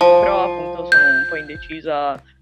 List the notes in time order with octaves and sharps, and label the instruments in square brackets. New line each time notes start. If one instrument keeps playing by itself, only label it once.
[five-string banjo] F3
[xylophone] G6